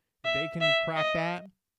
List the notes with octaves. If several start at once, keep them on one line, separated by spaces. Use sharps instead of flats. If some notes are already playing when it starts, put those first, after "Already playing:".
E5
E5
D#5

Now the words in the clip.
If they can crack that,